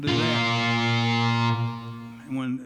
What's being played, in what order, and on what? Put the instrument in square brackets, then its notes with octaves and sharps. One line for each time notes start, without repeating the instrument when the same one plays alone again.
[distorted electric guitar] A#2 F4